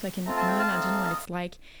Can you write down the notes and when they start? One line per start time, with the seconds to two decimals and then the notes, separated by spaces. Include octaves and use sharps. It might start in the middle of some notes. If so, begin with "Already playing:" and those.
0.26 A3 C4 F4 A#5
0.37 A5
0.48 G5
0.59 F5 A5
0.72 A3 C4 D#4
1.06 D#5